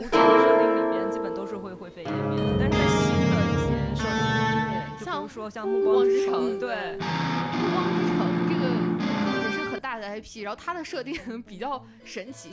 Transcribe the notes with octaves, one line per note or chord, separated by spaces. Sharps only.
A#3 C4 D4 E4 A4 A#4
G#2 C#3
B1 F#2 A3 D#5
F#2 C3 D#3 A#3 G#4 D#5 F5
F2 G#2 D3
C#2
D#2 B2 D3 A3
G4
G2 E3 B3 G#5 A#5
F3 A3 D4 E4 F4
G#3 A#3 C4 D4
G4